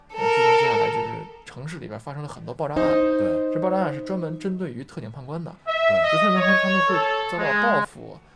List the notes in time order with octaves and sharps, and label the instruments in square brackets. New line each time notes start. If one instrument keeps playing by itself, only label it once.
[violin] A4 A#4
[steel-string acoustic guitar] D#4 C5 D#5
[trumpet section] E5
D#5
C#5
A4
G#3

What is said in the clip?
呃剧情接下来就是城市里边发生了很多爆炸案，对这爆炸案是专门针对于特警判官的，对就特警判官他们会遭到报复